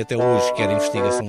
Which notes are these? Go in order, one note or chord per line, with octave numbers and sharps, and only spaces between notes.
B2
A3 D4
B2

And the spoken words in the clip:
até hoje, que era investigação